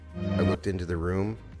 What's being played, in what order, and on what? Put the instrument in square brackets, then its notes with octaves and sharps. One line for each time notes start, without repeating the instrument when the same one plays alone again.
[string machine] G2 F3 D#5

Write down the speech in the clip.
I looked into the room,